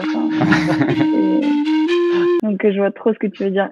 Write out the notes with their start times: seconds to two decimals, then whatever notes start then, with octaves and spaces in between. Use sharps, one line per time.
0.01 D#4
0.89 F4
0.95 D#4
1.42 D4
1.65 D#4
1.88 F4